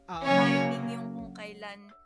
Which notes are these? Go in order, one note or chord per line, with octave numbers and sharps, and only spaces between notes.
C#3 F#3 A#3 C#4 C#5